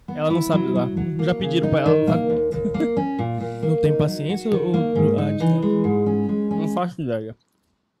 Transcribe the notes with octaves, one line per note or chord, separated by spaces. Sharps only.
B3
E4
F#3
F#3
F#3
A#3
C#3
D#4
D#3
A#3
D#2
D#2
A#3
C#4
A#2
A#2
A#3
D#4
F#3
F#4
D#3
A#3
G#2
D#4
E3
G#3
G#2
C#4
G#3
C#4